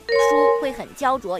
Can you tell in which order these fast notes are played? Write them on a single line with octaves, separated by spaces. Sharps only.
A#4 C#5 C6 G#5